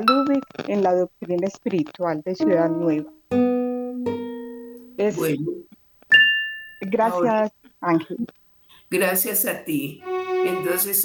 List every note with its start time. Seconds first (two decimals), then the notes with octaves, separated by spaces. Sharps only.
0.08 E6
2.40 D#4
3.31 B3
4.06 A#4
6.12 A6 F7
10.02 F#4